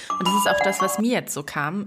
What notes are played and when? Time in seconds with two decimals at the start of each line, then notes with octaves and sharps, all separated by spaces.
0.10 D6
0.26 B5
0.46 D5
0.61 F#5
0.80 C#6